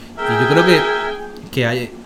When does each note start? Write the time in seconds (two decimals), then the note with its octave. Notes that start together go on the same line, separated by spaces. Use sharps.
0.17 G#4 A#4 E5 G5 G#5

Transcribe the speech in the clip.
Y yo creo que, que hay,